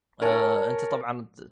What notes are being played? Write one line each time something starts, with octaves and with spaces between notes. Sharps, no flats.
A#4 C#5 G#5 A5